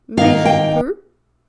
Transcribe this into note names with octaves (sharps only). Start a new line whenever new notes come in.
D#3 A#3 D#4 F5
G5